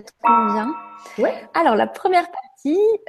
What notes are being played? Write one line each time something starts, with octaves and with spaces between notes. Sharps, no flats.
F5 A#5 C#6 E6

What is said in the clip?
te convient. Ouais. Alors, la première partie,